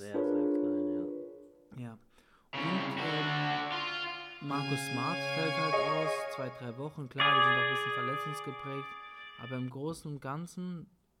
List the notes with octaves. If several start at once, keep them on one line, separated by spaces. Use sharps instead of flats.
D4 F4 G#4 A#4 B4 C#5
C2 C#3
D3 F#4
F4
C#3 F5 G#5
C#5 C#6
G#4 D#5
G#4 D5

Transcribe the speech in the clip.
sehr, sehr klein, ja. Ja. Und ähm, Markus Smart fällt halt aus, zwei, drei Wochen, klar, die sind auch ein bisschen verletzungsgeprägt, aber im Großen und Ganzen,